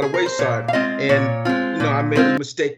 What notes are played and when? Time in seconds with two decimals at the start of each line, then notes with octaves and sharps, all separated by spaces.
0.02 G#4
0.14 A#4
0.26 C5
0.39 A#2 C#5
0.68 F5
0.73 G#3 C4 F4 D#5
1.09 A#2 C#5
1.45 G#3 C4 F4
1.80 A#2
2.15 G#3 C4 F4